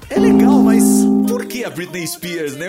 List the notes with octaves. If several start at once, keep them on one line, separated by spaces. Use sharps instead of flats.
G#3 C4 G4